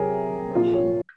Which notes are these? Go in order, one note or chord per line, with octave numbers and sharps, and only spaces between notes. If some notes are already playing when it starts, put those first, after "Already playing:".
Already playing: C3 F#3 G#4 A#4
A#2 F3 F4
C#5